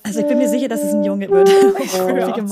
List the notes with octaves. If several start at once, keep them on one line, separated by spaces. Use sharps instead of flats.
D4
D4
G4
F#3